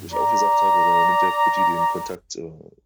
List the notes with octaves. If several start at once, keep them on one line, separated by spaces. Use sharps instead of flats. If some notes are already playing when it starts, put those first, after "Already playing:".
D5 A#5